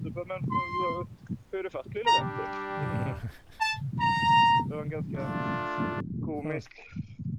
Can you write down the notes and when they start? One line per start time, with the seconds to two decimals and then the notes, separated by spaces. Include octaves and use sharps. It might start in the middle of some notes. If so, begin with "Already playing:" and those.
0.51 C6
2.06 G3 D4 G4 A#5
3.61 A5
4.00 A#5
5.16 A3 D4 F4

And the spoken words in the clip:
Bara, Men, hur är det fast lille vän? Typ. Mm. Det var en ganska komisk